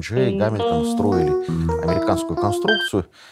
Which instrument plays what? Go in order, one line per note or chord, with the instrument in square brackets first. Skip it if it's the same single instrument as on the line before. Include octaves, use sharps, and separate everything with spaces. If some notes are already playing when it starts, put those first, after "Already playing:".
[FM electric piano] G3
A#3
F#4
E2
A#4
E4
F4
G6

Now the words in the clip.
Джей, Гамильтон, строили американскую конструкцию,